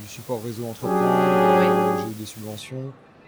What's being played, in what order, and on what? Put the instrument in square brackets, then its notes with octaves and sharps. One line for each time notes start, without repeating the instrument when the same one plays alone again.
[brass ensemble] F#3 C#4 D4 G4 G#4